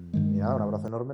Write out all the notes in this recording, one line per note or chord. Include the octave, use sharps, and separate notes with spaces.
G2 D#3 G#3